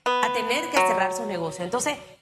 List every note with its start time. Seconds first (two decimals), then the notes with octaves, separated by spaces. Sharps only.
0.06 B3
0.76 F#3